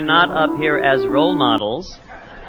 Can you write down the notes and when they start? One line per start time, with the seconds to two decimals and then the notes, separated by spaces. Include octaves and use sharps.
0.06 D3
0.16 E3
0.27 F#3
0.37 D4
0.48 E4
0.57 F#4
0.68 G4
0.89 G4
1.09 D4